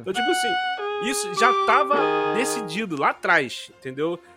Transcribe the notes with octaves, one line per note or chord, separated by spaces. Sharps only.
F#5
G#4
G4 D6
D#3 G#4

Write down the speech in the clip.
Então, tipo assim, isso já tava decidido lá atrás, entendeu?